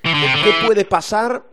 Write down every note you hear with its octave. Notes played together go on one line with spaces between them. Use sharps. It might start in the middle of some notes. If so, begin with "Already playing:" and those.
E3
D3
C3
D3
E3